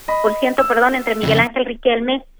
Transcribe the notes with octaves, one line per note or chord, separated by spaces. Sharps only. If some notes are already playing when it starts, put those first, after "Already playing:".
D#5 B5
E6
F2 C#3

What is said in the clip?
por ciento, perdón, entre Miguel Ángel Riquelme